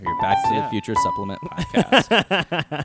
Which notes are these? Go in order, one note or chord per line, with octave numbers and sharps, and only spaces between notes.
B5
A5
G5
A5
B5